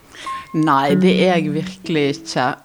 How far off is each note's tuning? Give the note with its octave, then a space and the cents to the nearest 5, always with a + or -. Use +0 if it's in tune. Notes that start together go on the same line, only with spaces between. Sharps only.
C6 +35
F#3 +0
E4 -20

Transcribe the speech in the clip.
Nei, det er jeg virkelig ikke.